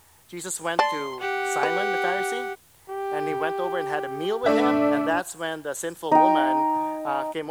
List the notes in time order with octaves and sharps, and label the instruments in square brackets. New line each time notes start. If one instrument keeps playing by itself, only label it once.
[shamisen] D5 A5 [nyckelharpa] C6
[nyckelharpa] G4 F#5
[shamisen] B4
[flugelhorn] G4
[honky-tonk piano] A3 D5 E5 [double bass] D4
[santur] D#4 G5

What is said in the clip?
Jesus went to Simon the Pharisee, and he went over and had a meal with him, and that's when the sinful woman uh, came